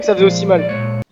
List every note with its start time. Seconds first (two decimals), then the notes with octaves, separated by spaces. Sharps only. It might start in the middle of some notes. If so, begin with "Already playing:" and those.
Already playing: D5
0.17 A#2 F3 G#3
0.58 D5
0.69 A#2 F3 G#3 C#5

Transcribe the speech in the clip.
que ça faisait aussi mal.